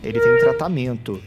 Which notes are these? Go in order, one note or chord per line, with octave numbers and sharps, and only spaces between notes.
A#4